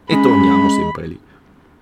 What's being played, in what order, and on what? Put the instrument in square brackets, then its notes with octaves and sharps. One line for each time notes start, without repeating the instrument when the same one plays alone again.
[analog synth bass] G#3 [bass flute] C#4 [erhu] B5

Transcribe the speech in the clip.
E torniamo sempre lì.